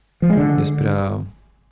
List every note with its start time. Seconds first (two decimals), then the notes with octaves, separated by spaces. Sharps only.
0.22 F3
0.30 G#3
0.37 D3